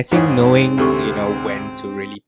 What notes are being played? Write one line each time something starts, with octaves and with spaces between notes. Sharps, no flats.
F2 G#2 C4 C#4 G#4
D2 C3 G4 A4 C#6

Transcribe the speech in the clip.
think knowing you know when to really